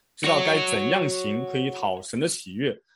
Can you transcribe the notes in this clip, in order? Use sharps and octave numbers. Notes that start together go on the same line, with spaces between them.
F#4 C#5